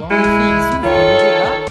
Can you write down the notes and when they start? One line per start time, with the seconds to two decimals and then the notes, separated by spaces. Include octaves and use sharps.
0.11 G#3 E4
0.83 D#3 F4 A4 C#5